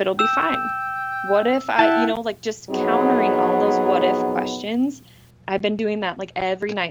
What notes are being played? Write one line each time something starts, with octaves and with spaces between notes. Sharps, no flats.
G5 E6 E7
E4 E5 F#5 G5 A5
F2 F#3 B3 D#4 G#4